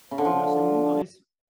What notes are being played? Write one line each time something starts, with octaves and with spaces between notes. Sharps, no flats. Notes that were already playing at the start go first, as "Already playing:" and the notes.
C#3
D3
F3